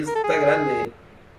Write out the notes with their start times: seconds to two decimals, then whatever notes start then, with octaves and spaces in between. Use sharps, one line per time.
0.07 A#4
0.15 A4
0.24 G#4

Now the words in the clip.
Este está grande.